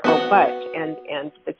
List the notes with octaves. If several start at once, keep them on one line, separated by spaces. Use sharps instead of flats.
B3 F#4 F#5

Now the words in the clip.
or what, and and the